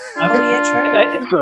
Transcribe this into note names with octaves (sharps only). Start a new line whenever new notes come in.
D4 F4